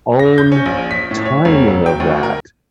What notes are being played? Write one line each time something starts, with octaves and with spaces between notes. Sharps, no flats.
A#6
G6
C#4
A#1
B6
A2
C#5
E1
F#3
G5
D2
A#4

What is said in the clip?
own timing of that.